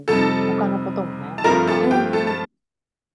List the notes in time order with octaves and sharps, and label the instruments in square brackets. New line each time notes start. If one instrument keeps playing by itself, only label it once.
[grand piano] F2 C3 G3 C4 D#4 [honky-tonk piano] A4 A5
[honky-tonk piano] A5
[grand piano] G2 F3 A3 C4 F4 [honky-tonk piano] A#4 A#5
[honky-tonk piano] A4 A5
G4 G5
A4 A5
A5